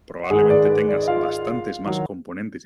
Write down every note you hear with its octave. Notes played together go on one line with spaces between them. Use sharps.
F#5
G#2 D#3 G#3 G#4 G#5
B4
D5
B4
D5
D#5
F4 F5
D#3 F#3